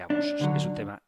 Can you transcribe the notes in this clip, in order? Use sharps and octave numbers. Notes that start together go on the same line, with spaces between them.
D4
D2 D3 F#3